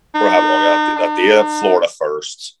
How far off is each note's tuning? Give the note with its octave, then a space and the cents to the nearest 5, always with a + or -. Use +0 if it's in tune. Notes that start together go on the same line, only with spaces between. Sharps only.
D#4 -35
D#4 -45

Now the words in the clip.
på det här laget, att, att det är Florida first.